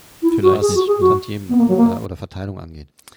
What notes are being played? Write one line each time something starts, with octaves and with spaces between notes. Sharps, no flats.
E4
F#4
G#4
F#4
G#4
F#4
B3
A#3
F#3
A#3